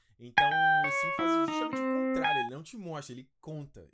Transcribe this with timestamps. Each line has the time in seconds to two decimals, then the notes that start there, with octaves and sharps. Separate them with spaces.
0.38 G#5
0.51 G5
0.84 C#5
1.19 E4
1.48 D#4
1.73 C4
2.24 G#5